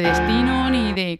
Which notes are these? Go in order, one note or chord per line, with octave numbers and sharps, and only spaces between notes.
D2 F3 F#5 G#5 G6